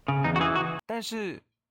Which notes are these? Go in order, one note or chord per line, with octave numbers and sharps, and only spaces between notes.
C#3
E2 D#4
F#4
E3 G#4
F#4